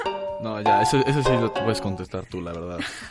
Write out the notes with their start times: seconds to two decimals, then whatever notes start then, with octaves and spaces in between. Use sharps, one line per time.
0.05 G3 D5 A#5
0.66 F4 F#5 A5
1.25 G4 C5 D#5
1.55 F3 C#4 F#4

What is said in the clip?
No, ya, eso, eso sí lo puedes contestar tú, la verdad.